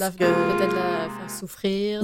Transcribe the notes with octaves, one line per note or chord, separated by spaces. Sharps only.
C3 G#3 A#3 F4 G#4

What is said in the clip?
Que... Peut-être la faire souffrir.